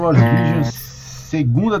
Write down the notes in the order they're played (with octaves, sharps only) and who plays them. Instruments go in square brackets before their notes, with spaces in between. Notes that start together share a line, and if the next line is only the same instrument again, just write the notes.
[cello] A#2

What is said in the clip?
Wars Vision segunda